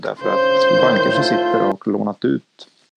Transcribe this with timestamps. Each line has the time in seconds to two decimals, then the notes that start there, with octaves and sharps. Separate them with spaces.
0.20 C#3 C5 G6
0.74 A2 D#3
1.13 A3 F4